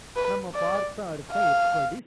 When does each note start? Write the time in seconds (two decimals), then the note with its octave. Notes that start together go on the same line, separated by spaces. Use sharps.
0.16 B4
0.55 D5
1.32 F5